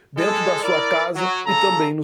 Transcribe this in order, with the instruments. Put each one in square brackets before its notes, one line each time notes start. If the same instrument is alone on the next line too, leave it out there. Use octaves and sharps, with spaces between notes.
[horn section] G#3 A4
E4 A#4 D5
F#3
C#3 A4 A#5